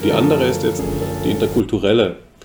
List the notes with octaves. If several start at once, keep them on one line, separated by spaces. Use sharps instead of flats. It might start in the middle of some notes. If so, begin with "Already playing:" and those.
Already playing: F#2 D3 F3 A3 C#4 A4 A#4
F#2 D3 F3 A3 C#4 A4
F#2 D3 F3 A3 C#4 G#4
A4
A4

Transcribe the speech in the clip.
Die andere ist jetzt die interkulturelle.